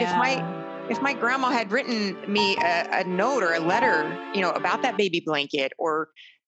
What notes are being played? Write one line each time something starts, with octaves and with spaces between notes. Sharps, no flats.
A5
E3 G3 C#4 E4 G5
A#5
D3 A3 C#4 G4 D5
A#5
A#5
C#4 F4 A4 C#5
A#5
A5
D3 G3 D4 G4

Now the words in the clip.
If my, if my grandma had written me a, a note or a letter, you know, about that baby blanket or